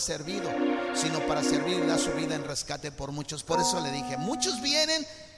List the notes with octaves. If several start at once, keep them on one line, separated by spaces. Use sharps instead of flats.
C4 D4 F4 A#4 C#5 F5
B3 A#4 C5 A#5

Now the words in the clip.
servido, sino para servir y dar su vida en rescate por muchos. Por eso le dije, muchos vienen